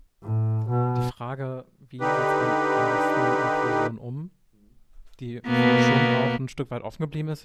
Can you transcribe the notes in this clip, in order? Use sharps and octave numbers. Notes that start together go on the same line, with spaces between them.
A2
B2
D3 D#4 G4 B4
B2 A#3 B3